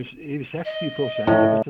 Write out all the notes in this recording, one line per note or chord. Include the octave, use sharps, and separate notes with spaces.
D#5
A2